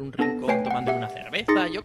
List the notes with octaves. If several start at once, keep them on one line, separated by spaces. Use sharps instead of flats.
B3 D4 A4 A5 A#6
A3 B4 C#5 G5 G#5 C7
F#5 G5
G4 E5 F#5
D#4 G#4 C6 A6 A#6 C#7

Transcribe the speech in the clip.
un rincón tomándome una cerveza, yo